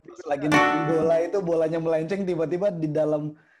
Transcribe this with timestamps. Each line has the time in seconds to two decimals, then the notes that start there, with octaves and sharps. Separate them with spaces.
0.52 D4 F#4 A4